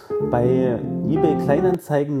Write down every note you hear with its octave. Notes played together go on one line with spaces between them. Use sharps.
G#4
D2 A4
C3 F3
D2
C3 F3
D2
G4
C3 F3
D2 G4
F#4